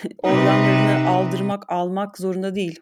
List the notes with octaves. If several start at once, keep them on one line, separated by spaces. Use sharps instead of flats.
C3 D#4 B4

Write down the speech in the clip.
organlarını aldırmak, almak zorunda değil.